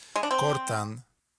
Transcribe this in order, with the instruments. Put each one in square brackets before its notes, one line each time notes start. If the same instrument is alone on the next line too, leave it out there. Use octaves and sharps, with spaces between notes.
[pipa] G#3
D4
C4